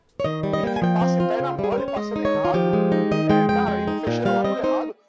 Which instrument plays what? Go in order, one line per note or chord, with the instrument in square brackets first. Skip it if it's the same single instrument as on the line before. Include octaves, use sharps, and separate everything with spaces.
[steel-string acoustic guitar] C#5
D#3 D#5
G3
D#5
A#3 G5
G#5
F3 G5
C4
F4
C#3
G3 G#4
A#4
C#4 C5
C#5
G#3 D#5
D#4
C#5
D#3
F4
F3 G4
G#3
D#4
D#3 D#5
G#3 G5
F2 G5
G#3
D#4
A#2
G3 F5
C4 D#5
D#4 C5